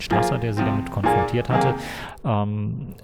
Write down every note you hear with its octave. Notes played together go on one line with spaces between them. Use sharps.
F3 A#3 F4 G#4
C3 F3 C4
A#2 A#3 G#4
C3 D#3 A#3 G#4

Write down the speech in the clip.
Strasser, der sie damit konfrontiert hatte, ähm,